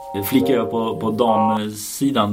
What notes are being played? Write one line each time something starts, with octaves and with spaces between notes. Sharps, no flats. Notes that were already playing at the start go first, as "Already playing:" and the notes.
Already playing: C#5 G5 A#5
G4 A#4 C#5 F5
C#5 G5 A#5 C#6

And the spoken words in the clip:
flikar jag på, på damsidan.